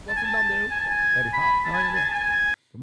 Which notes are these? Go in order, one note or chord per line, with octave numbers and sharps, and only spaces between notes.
A5
G#5
A5
G#5
A5
G#5
B5
A5
G#5
A5
G#5
A5
G#5